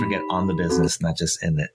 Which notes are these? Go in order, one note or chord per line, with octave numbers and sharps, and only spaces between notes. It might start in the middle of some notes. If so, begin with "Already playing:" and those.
Already playing: D#4 G4 B5
C4 F#4 A4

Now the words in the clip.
forget on the business, not just in it.